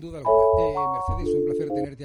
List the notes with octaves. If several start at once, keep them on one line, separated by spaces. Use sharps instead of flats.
A4 C#5 E5 G#5 B5
C#5 F#5 A#5 C#6
D4 F4 A4
D#4 G#4 C5 F5